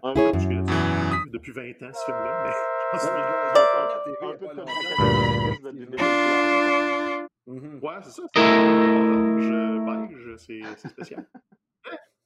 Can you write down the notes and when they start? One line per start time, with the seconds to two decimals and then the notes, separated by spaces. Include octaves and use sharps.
0.16 E4 G#4 C#5
0.33 F#2
0.68 E2 B2 E3
1.11 D#6 B6
1.95 A#4 C5 E5
3.55 D5
4.69 B5
4.98 D2 G2 A#2
5.98 D4 F4
8.36 A3 E4 A#4 D#5